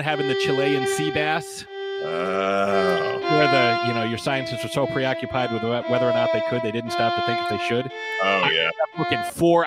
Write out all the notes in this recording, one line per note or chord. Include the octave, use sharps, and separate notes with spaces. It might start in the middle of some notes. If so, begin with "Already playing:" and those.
G4
G4
G4
F4
E4
E4
F4
E4
F4
A4
F4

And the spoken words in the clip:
having the chilean sea bass Oh, where the you know your scientists were so preoccupied with whether or not they could they didn't stop to think if they should. Oh yeah. looking four